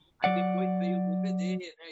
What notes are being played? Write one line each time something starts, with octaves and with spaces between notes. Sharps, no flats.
F#3 D5 F#5